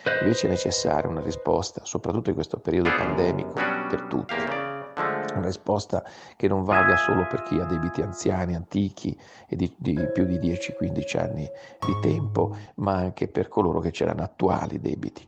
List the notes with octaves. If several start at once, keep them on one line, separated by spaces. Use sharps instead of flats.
B4 C5 D#5
B3 D4 F4 G#4 A4 C5
G1 F#2
B2 F#3 G3 C#4 D4 F#4
E2 A#3 G4 F5
C#3 D5
D3 F3 G#3 A3
F4 D#5 E5 G#5
E4 C5 C#5 G#6
G#2 C#6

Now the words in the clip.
Invece è necessaria una risposta, soprattutto in questo periodo pandemico, per tutti una risposta che non valga solo per chi ha debiti anziani, antichi e di, di più di 10-15 anni di tempo, ma anche per coloro che c'erano attuali debiti.